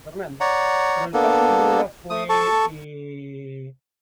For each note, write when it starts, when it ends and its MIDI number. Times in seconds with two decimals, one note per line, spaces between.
0.41 1.04 73
0.41 1.04 74
0.41 1.04 78
0.41 1.04 82
1.14 1.81 58
1.14 1.81 59
1.14 1.81 62
1.14 1.81 69
2.10 2.24 57
2.10 2.24 87
2.29 2.66 69
2.29 2.66 81
2.29 2.66 85